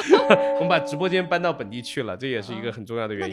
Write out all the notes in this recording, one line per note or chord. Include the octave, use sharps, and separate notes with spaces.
D4 C#5 G5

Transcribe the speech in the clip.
我们把直播间搬到本地去了，这也是一个很重要的原因。